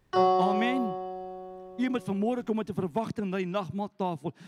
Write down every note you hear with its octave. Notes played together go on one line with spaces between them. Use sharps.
F#3 F#4